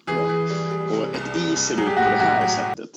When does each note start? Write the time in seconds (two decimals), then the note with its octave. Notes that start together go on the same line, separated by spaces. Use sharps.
0.07 E3 G#4
0.29 E3
0.50 G3
0.71 G3
0.93 C3
1.14 C2
1.35 C3
1.56 C2
1.78 F#3 G#4
1.87 G4
1.97 A2 F#4
2.05 G4
2.19 F#3 F#4
2.41 F#3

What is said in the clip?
Ja. Och ett I ser ut på det här sättet.